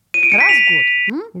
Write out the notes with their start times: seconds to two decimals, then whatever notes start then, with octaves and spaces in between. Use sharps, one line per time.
0.14 D#7
0.23 D7
0.32 C#7
0.40 B6
0.49 F7